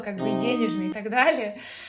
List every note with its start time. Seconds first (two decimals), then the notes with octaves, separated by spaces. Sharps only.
0.19 C3 D#4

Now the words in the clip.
как бы и денежно и так далее.